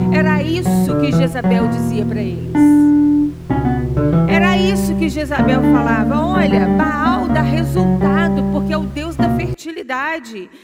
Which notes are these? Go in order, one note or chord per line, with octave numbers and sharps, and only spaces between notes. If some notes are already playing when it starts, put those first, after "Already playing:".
Already playing: E2 B2 F#3
F#3
D3
E3
F#3
E2 B2 A#3
D4
C#2 B2 C#4
B3
D3
E3
G3
D2 D3 A#3
B3
D4
C#4
A#3
G3
G3
G3
C#4
B3
C#2 C#3 A#3
F#3
G3
C#2 B2 A#3